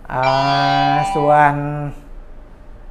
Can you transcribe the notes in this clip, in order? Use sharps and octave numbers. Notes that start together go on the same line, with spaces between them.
G5 B5